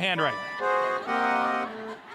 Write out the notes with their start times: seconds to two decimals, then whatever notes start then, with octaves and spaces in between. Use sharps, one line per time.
0.17 D5 B5
0.60 B3 F#4 G#4 C5
1.07 A#3 C4 G4 A#4 D#5 F#5
1.65 A3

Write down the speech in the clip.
hand right.